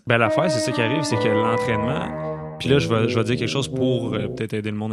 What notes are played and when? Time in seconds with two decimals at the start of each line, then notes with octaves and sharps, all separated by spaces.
0.22 D#4
0.72 D4
1.09 A2 B4
1.68 D#2 D#3
2.64 E2
2.97 B2
3.31 D#2
3.71 C3
4.05 B1